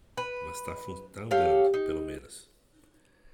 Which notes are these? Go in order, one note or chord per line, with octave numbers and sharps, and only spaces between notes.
B4
G4 A4 C#5 F5
D#4